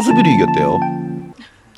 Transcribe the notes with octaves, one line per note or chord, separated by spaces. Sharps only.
A#5
D3 F3 A#3 C#4 F4 A5
A5
G5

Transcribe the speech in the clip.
수비로 이겼대요.